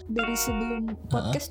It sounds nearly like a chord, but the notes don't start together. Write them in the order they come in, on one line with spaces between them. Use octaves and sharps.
F5 F#4 A#4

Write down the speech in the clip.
dari sebelum podcast